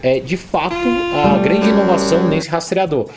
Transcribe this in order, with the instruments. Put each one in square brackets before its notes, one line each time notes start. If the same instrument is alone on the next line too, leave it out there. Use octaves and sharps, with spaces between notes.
[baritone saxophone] F4
[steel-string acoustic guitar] G3 A3
[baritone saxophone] F#2